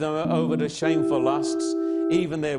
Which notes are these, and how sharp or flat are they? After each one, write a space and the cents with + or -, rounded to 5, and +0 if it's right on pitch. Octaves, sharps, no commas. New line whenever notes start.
E3 +0 B3 -15 D4 +30
E4 +0 G4 +0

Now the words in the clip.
them over to shameful lusts. Even their